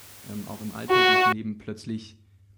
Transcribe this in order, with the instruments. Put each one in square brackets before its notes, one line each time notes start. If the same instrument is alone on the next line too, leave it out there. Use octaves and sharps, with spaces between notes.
[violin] F#4